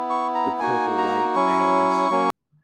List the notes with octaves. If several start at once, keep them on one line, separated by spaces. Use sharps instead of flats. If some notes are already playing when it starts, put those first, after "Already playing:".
Already playing: B3 E4
C#6
A#5
A#3 D#4 F#4 G#5
A#5
F#3 C#4 E4 C#6
F#3 A#3 C#4